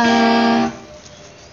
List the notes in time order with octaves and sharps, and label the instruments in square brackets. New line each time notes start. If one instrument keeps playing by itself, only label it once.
[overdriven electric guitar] E4 G4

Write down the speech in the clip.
eh,